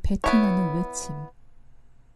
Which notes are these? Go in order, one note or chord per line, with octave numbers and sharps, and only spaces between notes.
B3 E4 C#5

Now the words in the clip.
베팅하는 외침.